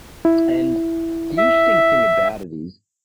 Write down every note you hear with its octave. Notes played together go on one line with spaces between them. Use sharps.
E4
E5